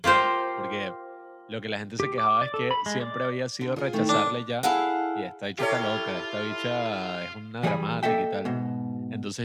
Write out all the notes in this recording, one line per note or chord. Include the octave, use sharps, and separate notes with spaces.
A#3 F4 G4 C5
G4
D6
D5
A4
B5
G#3
D5
D3
F4 G#4
D#3 E3 A3
D4
E4 G#4 A4 F5 F#5
E4 F4 G4 A4 C#5
E4
E3 G3 G#4 F5 G#5 B5
A#3 A4 D#5 E5 G5
G#2 B2